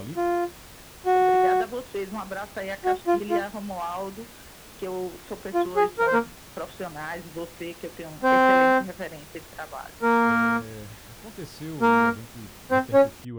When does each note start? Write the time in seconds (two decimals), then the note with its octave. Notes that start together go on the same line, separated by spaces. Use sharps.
0.17 F4
1.06 F#4
2.85 F#4
3.07 F4
3.30 F4
5.54 F4
5.76 G#4
5.99 A#4
6.07 C5
6.13 A#3 A#4
8.23 C4 C5
10.02 A#3 A#4
11.81 A#3 A#4
12.71 C4 C5
12.94 C#4 C#5